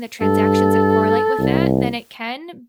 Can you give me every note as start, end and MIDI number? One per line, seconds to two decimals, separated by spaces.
0.21 1.21 43
0.21 1.57 69
1.38 1.86 36